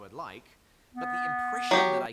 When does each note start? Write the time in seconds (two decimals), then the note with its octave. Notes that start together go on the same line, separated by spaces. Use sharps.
0.94 B3
1.71 F#3 G4